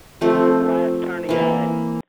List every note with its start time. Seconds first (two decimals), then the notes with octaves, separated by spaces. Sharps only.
0.21 F3 A3 C4
1.29 E3 A#3